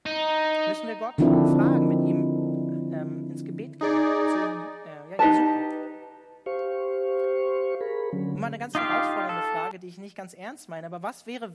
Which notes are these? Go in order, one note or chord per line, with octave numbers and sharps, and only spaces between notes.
D#4
D3 D#3 F3 C4 D4 E4
D#4 G#4 D5
D#4 G4 B4 A5
G4 C5 F5 C#6
G#4 A#4 B5
D3 F#3 C#4
D#4 F4 G4 F5
A4